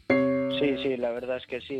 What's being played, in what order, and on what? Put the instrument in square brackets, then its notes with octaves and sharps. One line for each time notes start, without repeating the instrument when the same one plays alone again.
[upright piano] C3 C#5 C7